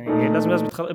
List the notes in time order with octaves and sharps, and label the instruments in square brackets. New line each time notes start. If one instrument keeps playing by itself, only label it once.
[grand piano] A#2 A3 D#4